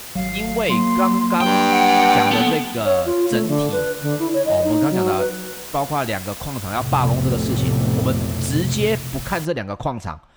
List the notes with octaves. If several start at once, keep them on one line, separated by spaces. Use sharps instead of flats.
G#1 F#3 F5
F#3 A#3 C6
G2 G5
F#5
B3 A4
C#5
F4
A3
D3
B4
D3
E4
C#5
D#5
D#4
F#3
B4
F1 B1 A2 C3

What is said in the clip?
因为刚刚讲的这个整体。哦，我们刚讲的，包括两个矿场要罢工这个事情，我们直接不看这两个矿场，